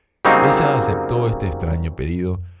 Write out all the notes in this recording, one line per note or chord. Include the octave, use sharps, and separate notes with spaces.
C#3 F#3 G3 A#3 C4 D#4